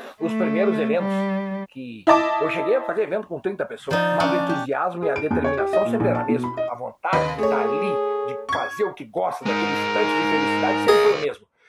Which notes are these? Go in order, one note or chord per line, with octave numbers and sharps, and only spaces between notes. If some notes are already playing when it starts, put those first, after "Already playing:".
A3
G3
E4 D#5 A5 D6
F3 D#4 D5
C#4 D4
G4
G#4
D7
E2
C#5
G4
D#5
A#2
A#1
A5
B2
B5
D#5
D#2 B4 D#5
A3 G#4 C#5
C#6 G#6
G#3 D#4 A#4
G#4 C#5 D#5